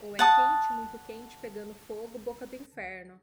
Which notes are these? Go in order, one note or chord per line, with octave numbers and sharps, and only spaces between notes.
F#5 A5 D#6